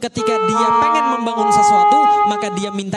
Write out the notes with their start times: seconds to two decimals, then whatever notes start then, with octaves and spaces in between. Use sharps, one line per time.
0.19 A4
0.54 A#3
1.37 G#4